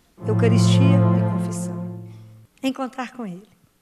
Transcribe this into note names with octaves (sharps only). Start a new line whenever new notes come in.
A2 F3